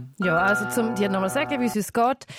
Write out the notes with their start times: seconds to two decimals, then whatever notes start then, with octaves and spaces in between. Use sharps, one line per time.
0.22 B3 F6
0.37 B2 F6
0.62 B2
0.82 B3
1.02 B3
1.23 B2
1.43 B2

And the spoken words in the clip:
Ja, also zum dir nochmal sagen, wie es uns geht.